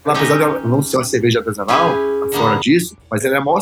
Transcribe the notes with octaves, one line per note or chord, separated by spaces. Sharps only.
D#3 C#4 G4 D#5
C#4 E4 G4 G#4 B4
D3 A#3 B3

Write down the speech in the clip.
Apesar dela não ser uma cerveja artesanal, tá fora disso, mas ela é a maior